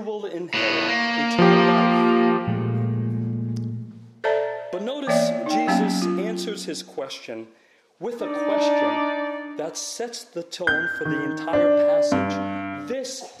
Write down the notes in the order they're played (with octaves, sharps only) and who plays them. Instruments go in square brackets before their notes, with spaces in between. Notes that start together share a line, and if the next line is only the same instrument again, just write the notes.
[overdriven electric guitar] A2 B3
A#3
[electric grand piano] F3 G4
[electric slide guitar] A#2 F3 G#3 A3
[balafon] A4 C5 D5 E5 A5 A#5
E3 A#3 B3 C#5 D5 E5
D#4 G5
F#3 A#3 B3 C#4 G4 F5
F4
[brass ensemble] D4 D#4 D5
[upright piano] G6
D#3
D4
G2